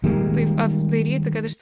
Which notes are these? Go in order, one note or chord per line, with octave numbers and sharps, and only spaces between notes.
D#3 G3 G#3 A#3